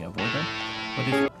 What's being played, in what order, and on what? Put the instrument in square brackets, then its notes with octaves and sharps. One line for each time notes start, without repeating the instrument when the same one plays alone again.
[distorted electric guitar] A2
[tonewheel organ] C#4 G#4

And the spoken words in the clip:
avoidant. What if